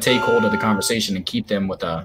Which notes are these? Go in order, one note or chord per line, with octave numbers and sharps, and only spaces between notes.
C3 F#3 A5 E6 F6